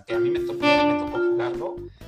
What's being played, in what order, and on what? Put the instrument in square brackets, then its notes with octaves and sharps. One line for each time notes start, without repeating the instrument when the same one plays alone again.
[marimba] F4
[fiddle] D4
[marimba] F4